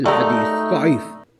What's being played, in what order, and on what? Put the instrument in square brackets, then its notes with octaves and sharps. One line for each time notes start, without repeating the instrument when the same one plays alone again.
[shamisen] F#3 G#3 A#4 [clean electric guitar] A3 D#4 [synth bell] D5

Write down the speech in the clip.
الحديث ضعيف.